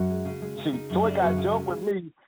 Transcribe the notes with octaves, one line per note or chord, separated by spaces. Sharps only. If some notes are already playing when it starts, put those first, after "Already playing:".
Already playing: F#2 F#4
G#3
C#3
G#3
C#3
D#4
F#2
C#3
F#2 F#4
C#3
G#3
G#3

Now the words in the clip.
See, Toy got a joke with me.